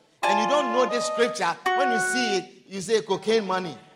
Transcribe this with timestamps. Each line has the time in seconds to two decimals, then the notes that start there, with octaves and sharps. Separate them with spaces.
0.23 F4 D5 G#5 A5
0.89 D#5
1.66 F#4 F#5 C#6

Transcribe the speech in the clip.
and you don't know this scripture, when you see it, you say cocaine money.